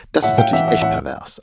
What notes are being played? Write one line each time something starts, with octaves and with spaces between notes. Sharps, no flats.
A2 E5 F#5
F5 G5
E3 E5 F#5
E5 F#5
A2 E5 F#5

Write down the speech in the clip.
Das ist natürlich echt pervers.